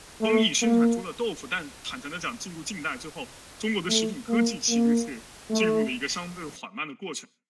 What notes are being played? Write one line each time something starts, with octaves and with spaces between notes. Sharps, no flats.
A3
A#3
A3
A#3
A#3
A3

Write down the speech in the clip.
工艺生产出了豆腐。但坦诚的讲，进入近代之后，中国的食品科技其实是进入了一个相对缓慢的过程。